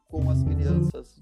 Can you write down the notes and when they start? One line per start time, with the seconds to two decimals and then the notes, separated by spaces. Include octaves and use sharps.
0.16 E2 C3
0.46 E2 D3
0.69 F3